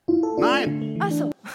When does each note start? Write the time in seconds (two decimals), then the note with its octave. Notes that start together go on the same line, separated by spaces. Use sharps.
0.08 E4 F4
0.23 A4
0.37 D4 F4
0.52 A3
0.67 D3
0.82 A3
0.96 E3
1.11 D4